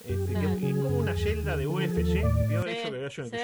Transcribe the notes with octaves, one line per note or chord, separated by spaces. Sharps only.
F#2 G4
G#4
F#3
G#4
C#3 G#4
F#2
D#2
D3
F3 A4
G#4
D#2 A4
A2 D5